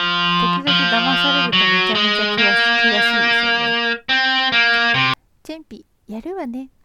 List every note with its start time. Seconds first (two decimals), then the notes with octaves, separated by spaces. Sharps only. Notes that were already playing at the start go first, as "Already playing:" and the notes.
Already playing: F3
0.67 F3
1.53 F#3
1.95 G#3
2.38 A#3
4.09 C4
4.52 A#3
4.94 C3